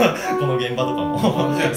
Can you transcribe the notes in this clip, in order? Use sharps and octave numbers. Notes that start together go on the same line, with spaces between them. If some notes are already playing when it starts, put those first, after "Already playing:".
F#4
D4
D4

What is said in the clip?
この現場とかも。間違いない。